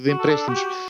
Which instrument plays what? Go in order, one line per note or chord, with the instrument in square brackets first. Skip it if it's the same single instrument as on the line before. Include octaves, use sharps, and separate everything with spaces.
[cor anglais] F#4
[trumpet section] A4
[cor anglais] D4
[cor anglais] F#4 [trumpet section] G4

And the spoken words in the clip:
de, empréstimos